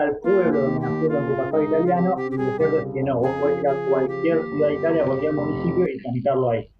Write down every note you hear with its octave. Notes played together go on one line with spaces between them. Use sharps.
A#3 F4
D#2
G4
D#3
G4
D#2
C#3 F4
C#3
G#3 D#4
C#3
F4
C4 G4
C3 G4
G4
G3 G#4
C2 G4
C#3
F2
C#3 G#4
F3
C#3 G#4
C#3
F3 G4
D#2
G1
G1
F2
C#3
F1
F2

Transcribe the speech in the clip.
al pueblo donde nació tu antepasado italiano, y lo cierto es que no, vos podés ir a cualquier ciudad de Italia, a cualquier municipio y tramitarlo ahí.